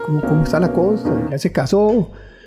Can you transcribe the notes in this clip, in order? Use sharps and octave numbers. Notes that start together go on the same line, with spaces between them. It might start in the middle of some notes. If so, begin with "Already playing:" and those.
Already playing: A#4
B2 A#3 C#4
B2 A#3 C#4
E2 D#3 A#3 C#4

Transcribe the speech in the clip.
¿Cómo, ¿Cómo está la cosa? ¿Ya se casó?